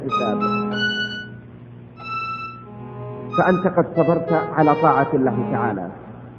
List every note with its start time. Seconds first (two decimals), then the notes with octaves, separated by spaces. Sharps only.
0.10 B2 G#3 D#6
0.42 E6
0.75 F#6
2.03 E6
2.67 B2 G#3
3.31 D#6
3.95 E5
4.28 G#4
4.59 A#4
5.23 A#2 G#3